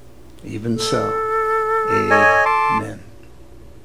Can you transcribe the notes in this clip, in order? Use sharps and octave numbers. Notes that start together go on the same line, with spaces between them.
A4
C#5 D#5 G#5
A5 C6 D6